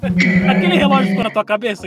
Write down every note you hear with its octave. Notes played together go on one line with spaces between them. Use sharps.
F#3
F3
F#3
F#3
G3
G3